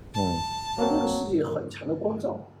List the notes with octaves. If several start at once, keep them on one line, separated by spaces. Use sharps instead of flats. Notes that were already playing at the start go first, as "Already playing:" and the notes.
A5
F#3 A#3 C4